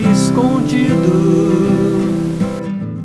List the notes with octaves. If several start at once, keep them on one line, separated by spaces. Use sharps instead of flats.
C3
D3
E3
E3